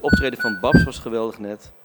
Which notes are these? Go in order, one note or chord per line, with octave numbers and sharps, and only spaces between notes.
F#6
F#6
G6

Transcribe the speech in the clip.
Optreden van Babs was geweldig net.